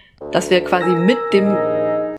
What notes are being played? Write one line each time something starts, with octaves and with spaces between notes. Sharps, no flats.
D2
A#4 G#5 E6 A#6
A#1 D#2 D#4 G#4